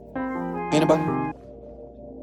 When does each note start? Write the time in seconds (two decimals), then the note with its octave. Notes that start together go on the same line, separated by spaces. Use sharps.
0.15 C4 B5
0.27 C6
0.35 F3 G5 B5
0.52 G#4 G#5 C6
0.71 F3
0.89 D#3
1.07 C3